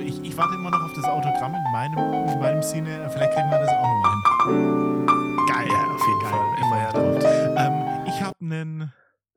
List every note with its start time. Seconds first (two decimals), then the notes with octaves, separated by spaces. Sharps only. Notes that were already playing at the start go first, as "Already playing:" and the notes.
Already playing: D3 F#3 C4
0.42 D6
0.73 D6
1.04 F#5
1.26 F#5
1.34 G5
1.53 G5
1.65 A5
1.96 D#3 A3 C4 G5
2.13 F#5
2.28 G5
2.44 D#5
3.21 D#5
3.36 G5
3.52 D#5
3.68 F#5
3.84 A#5
4.04 D6
4.25 D6
4.31 C6
4.40 D6
4.45 C3 F#3 A3 D4
5.08 D6
5.38 C6
5.70 C6
6.01 C6
6.32 A#5
6.63 A5
6.94 C3 D#3 A3 D5
7.17 D5
7.25 D#5
7.56 F#5
7.87 G5
8.08 G5